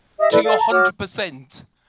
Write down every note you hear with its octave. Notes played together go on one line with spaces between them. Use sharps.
G4 D#5 E5 D#6
E4 A4 B4 D5
A4 D5 F5
A5 A#5
F#4 C#5 D6 F6